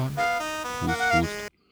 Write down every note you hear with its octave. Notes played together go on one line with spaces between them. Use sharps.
D#3 G#3 B3 F5
D#4
B3
A#3 F#5
F#5
F5
G#3